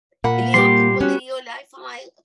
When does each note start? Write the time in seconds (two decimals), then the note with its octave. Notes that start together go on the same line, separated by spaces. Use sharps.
0.24 A#2 A#3 F#5 B5
0.54 G3 C4 G4 C6
1.01 B3 C#4 F#4